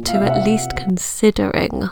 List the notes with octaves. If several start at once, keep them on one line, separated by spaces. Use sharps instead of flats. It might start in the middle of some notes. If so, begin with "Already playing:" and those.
Already playing: A#2
F5
C3 E5
F#5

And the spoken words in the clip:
to at least considering